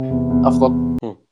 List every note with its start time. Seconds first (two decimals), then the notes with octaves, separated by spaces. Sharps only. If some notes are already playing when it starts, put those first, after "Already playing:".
Already playing: C3
0.10 E2
0.30 E2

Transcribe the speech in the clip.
أفضل؟